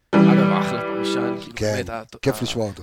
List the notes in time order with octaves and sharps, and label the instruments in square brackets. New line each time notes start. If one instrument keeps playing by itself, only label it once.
[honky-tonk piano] E3 G3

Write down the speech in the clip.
אגב, אחלה פרשן, כאילו, כן, באמת, כיף ה- לשמוע אותו.